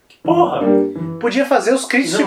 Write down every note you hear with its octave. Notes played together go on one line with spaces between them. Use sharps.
E3
G3 A#3 D4
E3